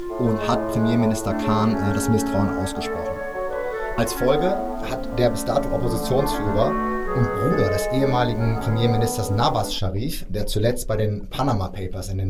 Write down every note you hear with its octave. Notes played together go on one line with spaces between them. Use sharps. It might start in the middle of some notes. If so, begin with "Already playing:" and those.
Already playing: F4
A2
A3
G#3
A2
G#3
A2
A2
A2
A3 D4
C#3
F#3
A3 C#4
C#3
F#3
A3 C#4
D3
D3
D3 C#4
A3 B3
A4
D3 C#5
D3 C#5
D3
F#3
D3 B4
F#3
A4
A3
A2 F#4
F#3 F4
C#4
A2 B3
A2
A2
A2
F3 C#4
A3
D3
A3
F3
D3
F3
D3
A3
D3 F4
D4
D3 C#4
D4
A3
A3 F#4
B2
B2
F#3 G#4
B2
B2
G#3 A4
G#3
G#3
G#3 D4
C#3
G#3
F#3 C#4
D3 B3
C#4
D3 B3
D3
D3
D3
B2 C#4
B2 D4
G#3 D4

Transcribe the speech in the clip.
und hat Premierminister Khan äh, das Misstrauen ausgesprochen. Als Folge hat der bis dato Oppositionsführer und Bruder des ehemaligen Premierministers Nawaz Sharif, der zuletzt bei den Panama Papers in den